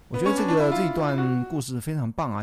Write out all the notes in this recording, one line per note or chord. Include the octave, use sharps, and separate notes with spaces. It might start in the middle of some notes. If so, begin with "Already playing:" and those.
B3
C#4
D4
D4
E4
F4
F#4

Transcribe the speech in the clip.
我觉得这个这一段故事非常棒啊！